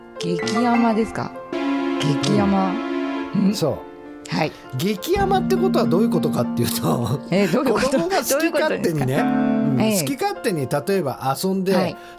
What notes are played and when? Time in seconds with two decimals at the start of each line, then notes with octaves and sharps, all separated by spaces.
0.19 A4
0.39 A#2 B6
0.55 F5 D6
0.74 C4 G5 C7 E7
1.53 C#4 E4 F4
5.16 E3 A#3
9.17 D3 A3 C4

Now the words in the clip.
激甘ですか？激甘、うん、そう。はい。激甘ってことはどういうことかっていうと、えー、どういう 子供が好き勝手にね、うん、好き勝手に例えば遊んで、はい、